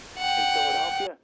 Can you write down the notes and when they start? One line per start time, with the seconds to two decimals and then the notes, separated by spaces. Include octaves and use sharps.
0.18 F#5 G5